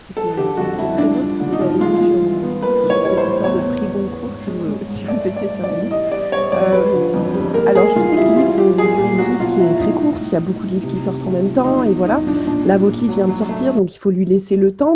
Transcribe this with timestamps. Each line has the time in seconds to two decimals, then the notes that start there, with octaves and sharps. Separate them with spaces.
0.17 F#3 A4
0.37 D3 G4
0.57 F2 F#4
0.78 F2 E4
0.98 G2 D4
1.19 F3
1.40 D3
1.53 D#4
1.60 F3
1.80 G#3 F4
2.01 G#3
2.21 G2
2.42 B3
2.62 A#3 B4
2.84 E3
2.90 C#5
3.04 G3 C#5
3.17 C5
3.24 A2
3.44 E2 C#5
3.65 B3
3.86 E2
4.06 B3
4.26 G#2
4.47 G#3
4.68 G#3
4.88 G#2
5.08 A3 D5
5.29 G2
5.36 D5
5.49 G2
5.64 D5
5.70 E3
5.91 G3 D#5
6.12 G3 D5
6.32 G3 C#5
6.52 F2 D5
6.72 G3 B4
6.94 D3
7.14 F2
7.34 G3
7.54 A#3 A#4
7.75 G2 G#4
7.96 E3 F4
8.17 G3 E4
8.36 G3 F4
8.58 G3 G4
8.77 G3 G#4
8.98 A#2 G4
9.18 F#3 F#4
9.40 B2 F4
9.59 F#3 E4
9.80 B2 D#4
10.00 A2
10.21 A2
10.42 A2
10.63 E3
10.83 C3
11.04 C3
11.24 A3
11.45 F3
11.64 E2 D#4
11.85 E2
12.06 E2 D#4
12.26 F3 D4
12.47 A#2 D4
12.68 A#2
12.88 A#2
13.09 F#3
13.29 F#3
13.49 A3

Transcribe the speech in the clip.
C'était très beau ce que vous avez dit sur, sur cette histoire de prix Goncourt, si vous, si vous étiez sur la liste alors, je sais que les livres ont une durée de vie qui est très courte. Il y a beaucoup de livres qui sortent en même temps. Et voilà, là, votre livre vient de sortir, donc il faut lui laisser le temps.